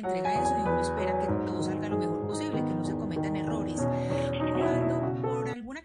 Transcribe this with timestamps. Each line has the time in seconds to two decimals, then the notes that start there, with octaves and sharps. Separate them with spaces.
0.03 F#3 F#5
0.25 G#5
0.35 E2
0.45 G#5
0.65 E2 B4
0.98 F#3
1.28 G#2
1.59 D#3
1.91 G#2 G#4
2.22 G#2
2.32 D#4
2.53 D#3 B3
2.84 E2
3.16 D#3
3.47 E2
3.77 B2 C#4
4.09 E2 C#4
4.40 F#3 D#4
4.54 F#4
4.61 E4
4.71 B2
4.81 E4
5.02 C#3 F#4
5.23 A4